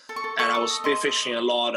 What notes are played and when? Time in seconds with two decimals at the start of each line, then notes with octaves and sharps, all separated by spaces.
0.09 A4
0.16 C#6
0.24 A4
0.39 A4 C#6
0.54 A4
0.70 D#5
0.84 D#5 C6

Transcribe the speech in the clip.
and i was spearfishing a lot.